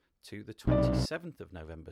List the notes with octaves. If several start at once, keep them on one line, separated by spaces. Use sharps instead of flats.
B1 C3 D#4 D5